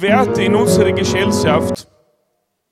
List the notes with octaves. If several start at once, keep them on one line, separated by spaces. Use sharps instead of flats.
G#2 G#3
A#2 A#3
G#2 G#3
F#2 F#3
B2 B3
G#2 G#3
F#2 F#3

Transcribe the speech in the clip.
Werte in unserer Gesellschaft,